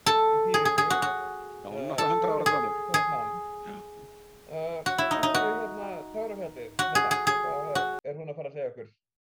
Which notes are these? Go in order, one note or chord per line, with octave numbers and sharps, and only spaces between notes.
A4
G#4
G#4
G#4
F#4
F#4
A4
G#4
G#4
F#4
E4
D#4
D#4
F#4
F#4
G#4
G#4
G#4
F#4